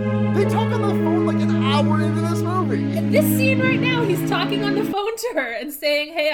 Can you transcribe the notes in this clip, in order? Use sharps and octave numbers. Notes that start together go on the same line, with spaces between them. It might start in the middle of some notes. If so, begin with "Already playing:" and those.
Already playing: A2 G#3 G#4 C5
A4 C#5
E4 G#4
C#4
C4 D#4
C3 D#3 A3 C#4 E4
C#4 E4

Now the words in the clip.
They talk on the phone like an hour into this movie. In this scene right now, he's talking on the phone to her and saying, "Hey,